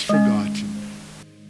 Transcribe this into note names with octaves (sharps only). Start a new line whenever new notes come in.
G#3 C#4